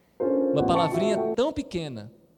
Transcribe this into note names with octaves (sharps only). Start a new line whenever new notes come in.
C#4 D4 F4 A4 A#4 C5
A1 B3 F#5
G5 A5 C#6 C#7
F4 F#4 E5
A3 A4 F#5 G5